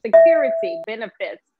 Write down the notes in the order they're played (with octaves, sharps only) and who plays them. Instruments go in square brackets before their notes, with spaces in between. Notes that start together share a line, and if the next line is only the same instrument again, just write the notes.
[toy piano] E5